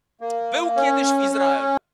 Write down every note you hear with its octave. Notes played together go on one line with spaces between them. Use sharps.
A#3
C#4
C#4